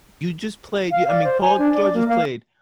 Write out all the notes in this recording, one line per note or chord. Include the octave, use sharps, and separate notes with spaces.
F5
D5
C5
G#5
D4
D5
A#3
F5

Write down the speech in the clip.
You just played. You, I mean, Paul George just played